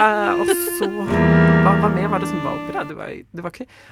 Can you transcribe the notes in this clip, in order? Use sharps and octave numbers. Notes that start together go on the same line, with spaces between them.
F4
E2 G3 A#3
D4